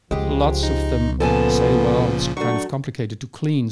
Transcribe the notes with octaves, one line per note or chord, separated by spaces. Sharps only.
C#2 F3 G#3 G4
D#4
A#2 C#3 F3 B3 A4 G#5 A5
F#3 A3 D4 C#6